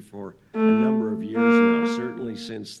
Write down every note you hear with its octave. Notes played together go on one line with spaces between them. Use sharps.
A3
A#3